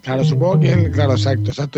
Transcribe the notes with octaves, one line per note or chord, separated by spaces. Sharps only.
D#3
C3
D#3
C3
G#2
F2
G#2